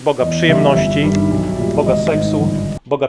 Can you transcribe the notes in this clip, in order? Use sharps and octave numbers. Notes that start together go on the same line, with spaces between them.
E2 D#5
C#3 G3 E5
G1 E5
G2 D#3 G3
B1
A#2 G3
G#1 D#5
G#2 D#3
G1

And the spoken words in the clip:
Boga przyjemności, Boga seksu, Boga